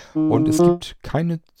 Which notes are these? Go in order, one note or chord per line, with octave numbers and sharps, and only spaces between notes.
D#3
C#3
D#3
F3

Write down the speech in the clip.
Und es gibt keine,